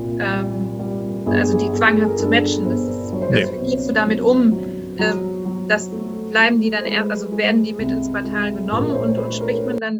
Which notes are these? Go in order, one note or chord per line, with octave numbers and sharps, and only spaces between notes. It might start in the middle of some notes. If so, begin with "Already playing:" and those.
Already playing: C2 A#2
G3
G3
G1 G#4
G#4
G1 A4
G#4
A4
A#4
G2 A4
G1 C5
F#3 C#5
C5
B4
C5
C2
F#3
F#3
F#3
F#3
A3
A3
C5
G#3 B4
G#3
C2
G#3
A#1 A#4
C#5
C5
A3 B4
A#4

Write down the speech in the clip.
ähm, also die zwanghaft zu matchen. Das ist, nee. also wie gehst du damit um, ähm, dass bleiben die dann, also werden die mit ins Quartal genommen und, und spricht man dann